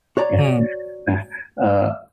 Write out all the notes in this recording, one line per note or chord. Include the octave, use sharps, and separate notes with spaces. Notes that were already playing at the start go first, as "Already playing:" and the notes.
F#4 C#5 D5 A#5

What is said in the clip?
Ya. Hmm. Nah, uh,